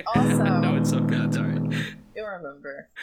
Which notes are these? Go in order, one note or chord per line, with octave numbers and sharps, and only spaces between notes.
A#2 D#3 G#3 B3